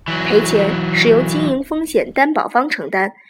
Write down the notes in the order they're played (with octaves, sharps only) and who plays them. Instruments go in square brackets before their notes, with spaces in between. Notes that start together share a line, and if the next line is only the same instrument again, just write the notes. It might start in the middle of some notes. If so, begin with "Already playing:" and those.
[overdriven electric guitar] E3 F#3